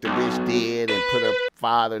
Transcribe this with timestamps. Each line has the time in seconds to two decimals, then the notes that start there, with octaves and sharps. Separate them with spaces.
0.06 B1
0.89 B4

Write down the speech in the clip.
the bitch did and put her father